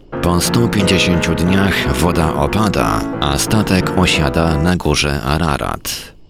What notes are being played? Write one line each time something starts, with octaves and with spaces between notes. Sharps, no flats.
F2 C#3 F3 A#3
F2 C#3 F3 A#3
A#2 F3 G#3 B3 D#4
A#2 F3 G#3 B3 D#4
C2 B2 G#3
C2 B2 G#3
A#2 F#3 B3
A#2 F#3 B3
A2 E3 A3 C#4
A2 E3 A3 C#4
F#2 D3 F3 A#3
F#2 D3 F3 A#3
G3 B3 E4
G3 B3 E4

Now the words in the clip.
Po 150 dniach woda opada, a statek osiada na górze Ararat.